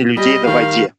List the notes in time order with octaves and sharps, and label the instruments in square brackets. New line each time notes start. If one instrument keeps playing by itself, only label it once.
[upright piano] G3 [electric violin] D#5
[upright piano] D#3 [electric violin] F5